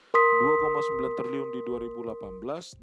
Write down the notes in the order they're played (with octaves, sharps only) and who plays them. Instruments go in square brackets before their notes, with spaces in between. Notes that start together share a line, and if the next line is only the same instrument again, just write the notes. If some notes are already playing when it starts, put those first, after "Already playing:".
[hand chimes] A#4 C6 D#6 B6